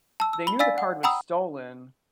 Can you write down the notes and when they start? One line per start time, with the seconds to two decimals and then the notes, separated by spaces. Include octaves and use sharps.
0.20 A5 E6
0.33 E6
0.47 B5 G7
0.59 D5 F5 G#5 E6 A6 B6
0.78 F#5
1.03 F#5 G5 A#5 B5 D#6 E6